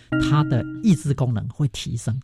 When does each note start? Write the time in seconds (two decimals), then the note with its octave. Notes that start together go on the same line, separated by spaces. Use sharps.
0.12 C3 D#4 F6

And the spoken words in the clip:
他的抑制功能会提升。